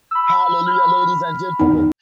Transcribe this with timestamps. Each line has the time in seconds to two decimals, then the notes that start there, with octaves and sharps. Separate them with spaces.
0.11 B5 E6
0.66 B5 F6
1.60 E2 D#3